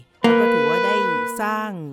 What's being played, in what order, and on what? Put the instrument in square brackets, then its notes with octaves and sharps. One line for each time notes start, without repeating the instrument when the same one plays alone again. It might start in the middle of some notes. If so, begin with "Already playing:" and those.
[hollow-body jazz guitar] A#3 [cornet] B4